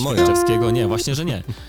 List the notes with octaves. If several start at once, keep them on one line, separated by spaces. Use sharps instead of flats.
F4